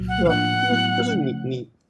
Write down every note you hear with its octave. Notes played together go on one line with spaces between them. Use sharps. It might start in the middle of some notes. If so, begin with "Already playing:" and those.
Already playing: C2 A#2 F#3
F#5
F5
A2 F3 A#3 D4 F#5
A2 F#3 B3 E4
C#3 F3 A3 C#4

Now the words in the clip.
对啊，就是就是你你